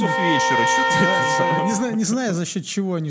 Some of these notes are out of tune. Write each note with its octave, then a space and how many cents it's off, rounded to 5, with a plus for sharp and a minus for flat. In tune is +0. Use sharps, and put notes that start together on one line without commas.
C4 +0 A#4 -20